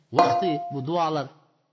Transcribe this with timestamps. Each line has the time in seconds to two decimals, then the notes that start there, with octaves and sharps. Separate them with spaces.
0.19 F4